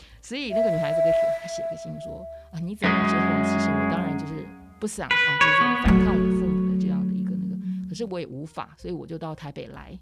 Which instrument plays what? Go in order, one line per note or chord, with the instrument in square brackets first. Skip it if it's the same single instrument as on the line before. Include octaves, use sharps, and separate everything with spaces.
[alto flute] E5
[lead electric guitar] F#2 G#3
[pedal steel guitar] B4
C#5
B3
[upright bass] F#3 A3